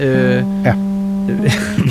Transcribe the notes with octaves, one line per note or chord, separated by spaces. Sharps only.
G3
G#3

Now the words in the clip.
Øh, Ja. det